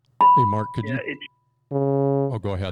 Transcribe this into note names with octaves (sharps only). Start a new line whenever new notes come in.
B5
C#3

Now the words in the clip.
Hey, Mark, could yeah, you? oh, go ahead.